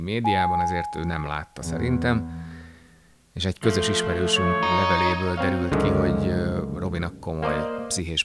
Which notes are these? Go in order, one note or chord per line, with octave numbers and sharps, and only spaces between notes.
G#5
E2
F3 A3
C#5
D#4
C4 C#5 F5
C#2 F#2 D3 D#3 F3 G#3
A#3 C5 D5 D#5